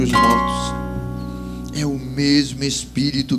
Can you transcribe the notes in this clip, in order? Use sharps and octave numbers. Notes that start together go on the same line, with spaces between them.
C#4 C6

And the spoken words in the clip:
os mortos é o mesmo Espírito